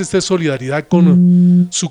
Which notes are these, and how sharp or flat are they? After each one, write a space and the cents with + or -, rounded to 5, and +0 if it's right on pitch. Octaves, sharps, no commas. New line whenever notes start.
F3 +30